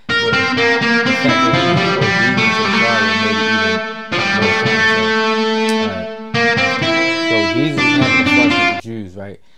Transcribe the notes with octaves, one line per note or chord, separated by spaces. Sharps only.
A#4
C4
A#3
A#3
C4
E4
F3
G3
G3
A3
G3
A3
F3
G3
A3
A3
A#3
C4
E4
D4
C4
D4
F4